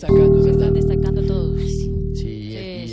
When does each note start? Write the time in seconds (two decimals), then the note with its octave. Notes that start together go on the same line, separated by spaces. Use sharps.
0.09 D#1 G4